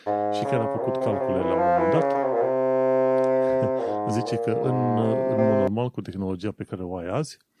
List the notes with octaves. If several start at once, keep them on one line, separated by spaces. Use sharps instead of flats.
G#2
C#3
A#2
C3
C3
C#3
C3
E3
F3
E3
C#3
C#3
C3
A#2
C3
A#2
G#2
A#2
G#2
C3
C3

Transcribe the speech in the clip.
Și chiar a făcut calcule la un moment dat. Zice că în, în mod normal, cu tehnologia pe care o ai azi,